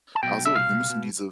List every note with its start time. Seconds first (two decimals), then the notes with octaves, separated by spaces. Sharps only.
0.15 A5
0.23 B1 B2 G5
0.45 E5
0.55 C2 B2 F5
0.90 B2